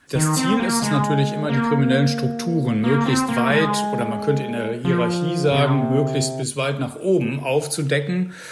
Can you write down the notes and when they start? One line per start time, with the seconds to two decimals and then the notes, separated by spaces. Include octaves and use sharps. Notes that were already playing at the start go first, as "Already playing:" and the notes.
0.15 D#3
0.37 C4
0.60 A#3
0.82 G#3
1.49 A#3
2.84 A#3
3.06 C4
3.28 A#3
3.50 G#3
4.85 F3
5.52 C3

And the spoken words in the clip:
Das Ziel ist es natürlich immer, die kriminellen Strukturen möglichst weit oder man könnte in der Hierarchie sagen, möglichst bis weit nach oben aufzudecken